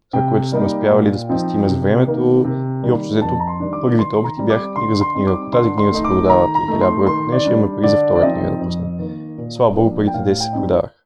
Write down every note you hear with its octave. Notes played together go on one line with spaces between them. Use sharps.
C3 G5
G3 A#3 D#4
A#2
F3 C4 D#4
C3
D#3 A#3 D#4
C3
D#3 G3 A#3
F2 A5
A#5
C6
D#3 G3 D4
D6
D#3 C6
A#5
G3 C4
D6
D3 C6
C6
G3 C4 D#4
D6
D3 C6
C6
A3 D#4
D6
D#3 A#5
A#5
A3 D#4
C6
D#3 C6
D5
G3 D4
D3 D5
D5
F3 C4 D#4 D#5
F2
D#3 A#3
A#2
F3 A#3 D4
G5
A2 F5
G5
G3 C4 D#4